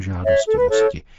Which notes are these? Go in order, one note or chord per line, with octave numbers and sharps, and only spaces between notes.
C#5 E5
A4
B4
A4 C#5